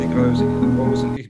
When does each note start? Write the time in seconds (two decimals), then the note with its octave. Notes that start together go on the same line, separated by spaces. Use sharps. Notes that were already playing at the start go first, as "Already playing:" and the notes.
Already playing: E2 G#3 D4
0.15 B2
0.38 G#3
0.62 B2
0.85 G#3